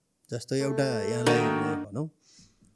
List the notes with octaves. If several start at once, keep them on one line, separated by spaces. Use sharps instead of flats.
A3
D#3 A#3 D4 F#4 D5 D#5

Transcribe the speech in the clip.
जस्तो एउटा यहाँलाई म भनौँ